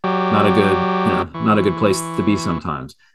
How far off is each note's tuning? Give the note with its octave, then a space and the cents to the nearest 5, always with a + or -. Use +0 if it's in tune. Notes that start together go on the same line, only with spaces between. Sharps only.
F#3 +0 G4 +0 D5 +25
E3 +10 C#6 +0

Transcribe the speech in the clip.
not a good you know not a good place to be sometimes